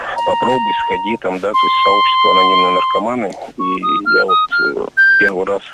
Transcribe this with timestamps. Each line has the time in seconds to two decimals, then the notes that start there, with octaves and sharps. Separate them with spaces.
0.16 A#5
1.54 C6
3.60 C#6
3.83 D#6
4.06 F6
4.29 D#6
4.52 F6
4.97 G6